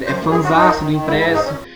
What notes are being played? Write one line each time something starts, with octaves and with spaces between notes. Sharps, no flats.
F#2 C5
F#2
G#4
F#2 F#4
F#2 D#4
D#3
D#3
G#2 E4
E4
G#2
D#4
C#4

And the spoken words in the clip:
É fanzaço do impresso,